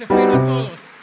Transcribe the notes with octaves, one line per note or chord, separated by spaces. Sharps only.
G3 B3 D#4 F#4
C3